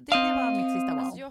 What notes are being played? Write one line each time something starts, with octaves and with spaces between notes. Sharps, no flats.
C4 D#5 F5